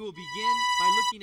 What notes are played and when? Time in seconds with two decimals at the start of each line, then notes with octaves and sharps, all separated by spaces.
0.14 B5